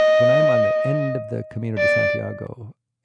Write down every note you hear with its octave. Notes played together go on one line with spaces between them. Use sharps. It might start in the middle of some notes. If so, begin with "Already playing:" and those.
Already playing: D#5
D5